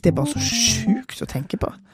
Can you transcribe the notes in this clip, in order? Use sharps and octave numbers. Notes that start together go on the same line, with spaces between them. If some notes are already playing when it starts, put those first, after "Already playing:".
G2 D3 C4
D4
G2 D3 C4
A#3
F2 C3 A3
C4